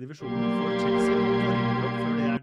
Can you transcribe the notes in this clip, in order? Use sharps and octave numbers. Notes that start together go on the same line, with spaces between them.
B1 G3 A#3 G4 C6 G#6